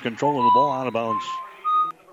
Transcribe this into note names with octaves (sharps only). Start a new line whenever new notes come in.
A5
B5
C6
D#6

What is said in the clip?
control of the ball out of bounds.